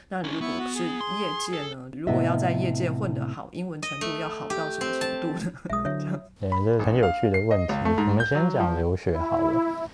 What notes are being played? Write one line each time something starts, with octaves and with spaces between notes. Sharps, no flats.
C#4 E4
B3 E4 C#6
F#4
G#4
C6
A4
A2 C3 B3 E4 D#5 E5
D#5
A3
G4
C4
A5
B1 G#3 E5 D#6
D3 F#3 C#5 E5
B5
A#1
F5
C7
D#5
C#2
A3
G#2
G6
F#3
F3
E4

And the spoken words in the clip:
那如果是业界呢？如果要在业界混得好，英文程度要好到什么程度呢？这样，对，这是很有趣的问题。我们先讲留学好了。